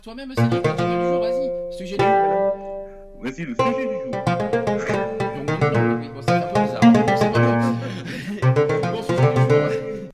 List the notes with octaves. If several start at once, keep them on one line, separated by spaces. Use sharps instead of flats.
A#2
F3
D#3
F3
G3
C4
G3
F3
G#3
A#3
G#3
G#3
G3
G3
D#3
D3
A#2
F3
G#3
A#3
G#3
G3
G#3
A#2
C3
D3
D#3
F3
F3
C3
D3
C3
D3